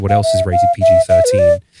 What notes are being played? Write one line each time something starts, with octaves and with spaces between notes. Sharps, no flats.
F5
E5
F5
E5
E5
B4
C5
D5